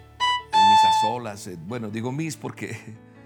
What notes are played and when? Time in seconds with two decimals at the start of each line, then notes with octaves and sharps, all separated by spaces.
0.20 B5
0.53 A5